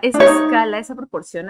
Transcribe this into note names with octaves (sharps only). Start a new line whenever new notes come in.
D4
C#5
D#4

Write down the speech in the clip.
esa escala, esa proporción